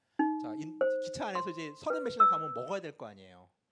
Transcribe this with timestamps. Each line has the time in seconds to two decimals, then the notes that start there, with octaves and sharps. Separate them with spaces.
0.19 D#4
0.81 C5
1.35 C6
1.90 B4
2.20 E6